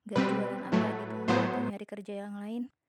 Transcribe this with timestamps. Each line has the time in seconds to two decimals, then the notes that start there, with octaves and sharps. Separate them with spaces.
0.16 B2 G3 C4 B4
0.72 A2 F#3 A3
1.28 A2 F#3 B3 C5